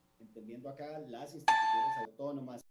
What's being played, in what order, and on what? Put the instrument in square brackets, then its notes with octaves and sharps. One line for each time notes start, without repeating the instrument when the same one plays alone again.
[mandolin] A5